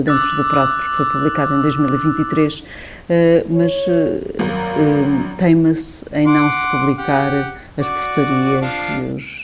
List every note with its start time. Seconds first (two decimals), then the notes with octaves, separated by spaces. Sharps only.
0.07 D6 E6 F#6 A6
3.54 C#5
4.39 G#1 F#2 A#3
6.27 F#5 C6 D6
6.98 G4 F#5
7.78 F#4 D5
8.62 F3 D4 F5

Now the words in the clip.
dentro do prazo porque foi publicado em 2023, uh, mas uh, teima-se em não se publicar as portarias e os,